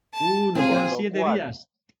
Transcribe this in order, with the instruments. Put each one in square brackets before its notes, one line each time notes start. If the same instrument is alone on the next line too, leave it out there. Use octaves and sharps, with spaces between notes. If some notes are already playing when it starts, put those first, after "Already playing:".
[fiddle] A5
[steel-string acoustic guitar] C4 [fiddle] F4 G#4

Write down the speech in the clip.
Uh, nos Con quedan lo 7 cual- días.